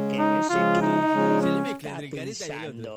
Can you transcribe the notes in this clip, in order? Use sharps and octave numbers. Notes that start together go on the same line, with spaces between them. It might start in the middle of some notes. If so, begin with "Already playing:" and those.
Already playing: C#3 G#3
D#4
C#3 F3 G#3 F4
D#4
C#3 F3 G#3
C#4